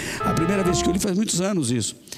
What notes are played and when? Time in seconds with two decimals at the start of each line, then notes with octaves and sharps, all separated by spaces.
0.20 B1 G3 G#4 A4 E5
0.65 C#2 F4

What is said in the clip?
a primeira vez que eu li faz muitos anos isso,